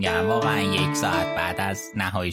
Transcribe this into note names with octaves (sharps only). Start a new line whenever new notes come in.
A3
D3
D3
E4